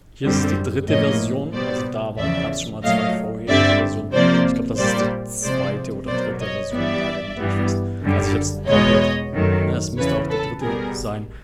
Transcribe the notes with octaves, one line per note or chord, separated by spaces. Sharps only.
F#2 D3 G3 C4
A2 F3 A#3 C#5 D#5
B2 G3 B3 C5 D5
E2 C#3 F3 D5 E5
A#2 F#3 A3 D#5 F5
G2 D3 G3 C4 D5 E5
C3 F3 A#3 C5 D5
A#2 G3 A#3 C5 D5
C3 F3 G#3 C5 D5
B2 F#3 A#3 C5 D5
C#5 D#5
G2 E3 G3 B3 D5 E5
G2 E3 G3 B3
F#2 D3 G3
E2 B2 G#3 B3 C#5 D#5
F#2 D#3 F#3 A3
E2 C#3 E3 B4 C#5
A4 B4
B2 G3 B3 G#4 A#4